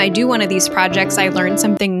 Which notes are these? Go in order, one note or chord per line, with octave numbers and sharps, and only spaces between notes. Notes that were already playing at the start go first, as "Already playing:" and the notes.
Already playing: D3 A3 E4 F#4
E4
D4
D4
D4
C#3 G3 E4
D4
D4
D4
E4